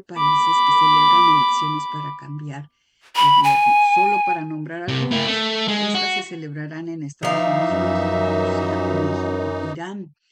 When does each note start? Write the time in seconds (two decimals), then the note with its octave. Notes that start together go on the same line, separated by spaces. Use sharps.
0.17 B5 D6
3.16 B5
3.44 G#5
4.88 C2 C3
5.11 A#3 E4
5.27 A3
5.68 G#3
5.94 F#4
7.23 E3 F3 D#4 E5 F5
7.71 F#2